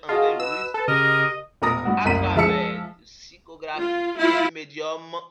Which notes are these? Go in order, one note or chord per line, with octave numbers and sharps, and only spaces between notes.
F4 F#4 G#4 D#5 A5
B4 E6
A4
C#3 G4 A#4 D#5
E1 A#2 A#4 D#6 A#6
G2 F#4
F#1 C2 A#4 B6 D#7
F3 G#3 E5 A5 E6 C#7
F4
E4 F4